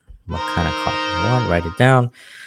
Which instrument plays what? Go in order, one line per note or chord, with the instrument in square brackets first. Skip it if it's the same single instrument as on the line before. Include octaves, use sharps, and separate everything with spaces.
[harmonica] D#3 A#4 C5